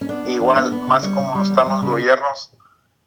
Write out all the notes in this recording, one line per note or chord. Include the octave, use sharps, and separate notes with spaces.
C#4
B3 D4
B3
E2
B3
B3
C#3
G3 C#5
C#3
G3
E2
G3
C#3